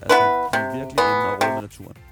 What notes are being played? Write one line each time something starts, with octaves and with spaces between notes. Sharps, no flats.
B3 E4 B4
C3
E3 B3
C3